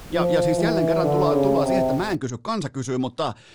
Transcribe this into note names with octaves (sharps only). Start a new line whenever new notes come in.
F3
E3
D3
C#3
C3